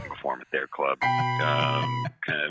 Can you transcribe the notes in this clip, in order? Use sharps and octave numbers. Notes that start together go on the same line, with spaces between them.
B2 G5 B5 B6 C7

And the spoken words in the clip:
can perform at their club. Um, kind